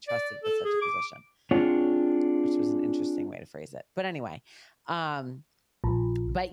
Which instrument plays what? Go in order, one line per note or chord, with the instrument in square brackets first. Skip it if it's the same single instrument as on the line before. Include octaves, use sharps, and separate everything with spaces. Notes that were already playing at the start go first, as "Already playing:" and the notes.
[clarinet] D5
A4
G#4
D6
[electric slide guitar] C4 D4 F4 G#4 C#5 F#5
[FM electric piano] A#1